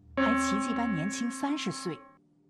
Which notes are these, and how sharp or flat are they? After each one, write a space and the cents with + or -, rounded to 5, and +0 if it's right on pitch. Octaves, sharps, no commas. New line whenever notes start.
C4 +25 C#5 +0